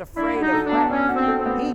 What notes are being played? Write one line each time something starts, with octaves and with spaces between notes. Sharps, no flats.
D4 E4
F#4
D#4
A4
D4
B3
C#4 D4
F#4
C4
A4
C4
B3